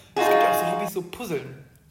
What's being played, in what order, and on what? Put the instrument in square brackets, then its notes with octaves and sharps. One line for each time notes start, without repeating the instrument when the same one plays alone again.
[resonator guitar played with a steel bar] D#4 F4 F#4 G#4